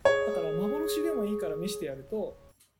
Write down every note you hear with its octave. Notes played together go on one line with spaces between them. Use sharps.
G#4 C#5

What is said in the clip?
だから、幻でもいいから見せてやると、